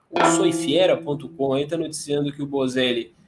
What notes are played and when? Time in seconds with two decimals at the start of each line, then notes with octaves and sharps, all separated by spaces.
0.16 E3 F3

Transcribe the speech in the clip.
O soifiera.com aí está noticiando que o Bozelli